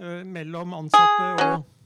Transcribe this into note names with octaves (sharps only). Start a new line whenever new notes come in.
G#4
F#3 C#4